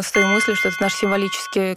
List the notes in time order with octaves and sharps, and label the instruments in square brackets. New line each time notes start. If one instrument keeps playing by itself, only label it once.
[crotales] C#6 F#6 G7 [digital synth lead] C7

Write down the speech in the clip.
с той мыслью, что это наши символические